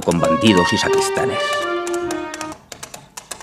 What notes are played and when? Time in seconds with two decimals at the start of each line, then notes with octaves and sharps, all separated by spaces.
0.17 C#5
0.49 A#5
0.88 G4
1.30 D5
1.64 F4
2.05 D#4